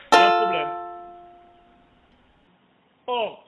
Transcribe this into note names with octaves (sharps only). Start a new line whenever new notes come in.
F4 A4